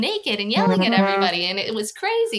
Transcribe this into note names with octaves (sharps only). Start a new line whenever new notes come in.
G3
F#3
F#3
A#3
G3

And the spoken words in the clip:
naked and yelling at everybody and it was crazy.